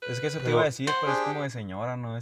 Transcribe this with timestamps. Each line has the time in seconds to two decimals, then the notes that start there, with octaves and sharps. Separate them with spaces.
0.02 B4
0.87 C5 F#5
1.06 D4 G4 G#4